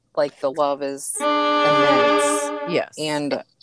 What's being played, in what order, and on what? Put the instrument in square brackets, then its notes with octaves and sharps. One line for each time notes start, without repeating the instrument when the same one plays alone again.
[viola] D4 G#4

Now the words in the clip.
like the love is immense yes, and